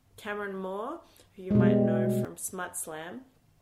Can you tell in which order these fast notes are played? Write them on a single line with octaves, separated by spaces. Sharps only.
G#3 B2 G3